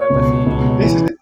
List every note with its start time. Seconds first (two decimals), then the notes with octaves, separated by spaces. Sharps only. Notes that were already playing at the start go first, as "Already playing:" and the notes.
Already playing: C#5
0.10 C#2 B2
0.46 C#2 B2
0.83 E3